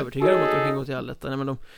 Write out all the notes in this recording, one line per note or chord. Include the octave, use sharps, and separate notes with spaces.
D#4 F#4 G#4 A4 C#5